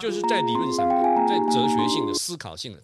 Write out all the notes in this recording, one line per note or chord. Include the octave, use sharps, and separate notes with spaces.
F4 G#4
A#3 A#5
F4 G#4
C4 C6
F4 G#4
F5
C4 G5
F4 G#4 G#5
A#3 A#5
D#4 G4
A#3 G#5
D#4 G4 A#5
D4 C6
F4 G#4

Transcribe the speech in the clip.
就是在理论上的，在哲学性的思考性的。